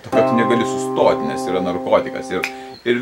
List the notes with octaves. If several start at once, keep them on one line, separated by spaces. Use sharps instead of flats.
C3 D#4 E5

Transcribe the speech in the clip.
to, kad tu negali sustoti, nes yra narkotikas ir, ir